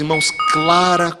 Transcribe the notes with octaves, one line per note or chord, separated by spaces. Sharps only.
C#7
D#6